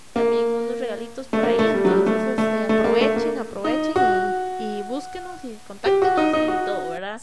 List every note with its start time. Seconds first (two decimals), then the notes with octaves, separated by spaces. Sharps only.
0.16 A#3
1.33 A3
1.43 A#3
1.59 A3
1.74 G3
1.85 F#3
1.91 G3
2.06 A3
2.38 A3
2.69 A3
2.84 A#3
3.01 A3
3.16 A#3
3.65 D#4
3.96 F#4
5.85 G4
6.02 F#4
6.17 D#4
6.33 D#4
6.48 F#4